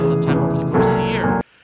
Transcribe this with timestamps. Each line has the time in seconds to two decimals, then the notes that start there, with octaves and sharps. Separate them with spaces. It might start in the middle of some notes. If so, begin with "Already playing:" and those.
Already playing: F1 E2 C#3 E3 G#4
0.28 F1 E2 C#3 E3
0.74 C2 A#2 F#3 A4
1.23 A#2 F#3